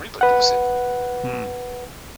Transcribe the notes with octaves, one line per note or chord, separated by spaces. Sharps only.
B4 F#5